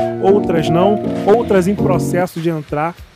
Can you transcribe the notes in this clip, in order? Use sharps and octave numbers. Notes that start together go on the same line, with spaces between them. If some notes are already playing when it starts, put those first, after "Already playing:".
Already playing: A#2 E5 F#5
F#3 A#3 D4
A#2 F5
E5
D#5 F5
F3 A#3 C#4
E2
C#3 F#3 A#3 D4